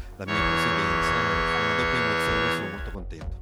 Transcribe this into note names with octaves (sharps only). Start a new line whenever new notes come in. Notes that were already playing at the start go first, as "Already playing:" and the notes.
E2 C#5